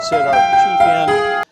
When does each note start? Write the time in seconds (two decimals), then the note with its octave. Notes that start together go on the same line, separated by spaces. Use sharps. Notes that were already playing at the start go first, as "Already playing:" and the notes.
Already playing: E5
0.12 F5
0.28 F5
0.33 G5
0.53 G5
0.80 F5
1.08 G#4